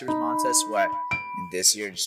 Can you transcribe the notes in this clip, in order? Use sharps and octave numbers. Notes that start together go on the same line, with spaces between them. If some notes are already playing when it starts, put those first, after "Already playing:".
D#4 B5
D7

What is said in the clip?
year was Montez Sweat, and this year it's